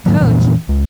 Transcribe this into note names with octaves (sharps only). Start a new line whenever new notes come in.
G#2 D#3 F#3 A#3
F2 A#2 E3 C#4
C#2